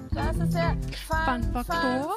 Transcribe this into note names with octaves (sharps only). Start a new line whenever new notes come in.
D#4
F4
E3